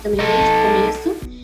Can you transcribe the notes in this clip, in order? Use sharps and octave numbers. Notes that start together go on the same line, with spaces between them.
D#4 A4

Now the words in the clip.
também desde o começo.